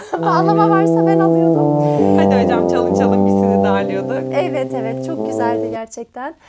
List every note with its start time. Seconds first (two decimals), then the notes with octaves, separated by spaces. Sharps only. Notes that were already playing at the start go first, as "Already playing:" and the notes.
0.19 E3
1.55 D3
1.99 G2
2.44 F2
2.90 G2
3.80 C3
4.70 C3
5.16 A2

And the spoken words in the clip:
Bağlama aynen. varsa ben alıyordum. Hadi hocam çalın çalın biz sizi darlıyorduk. Evet evet çok güzeldi gerçekten.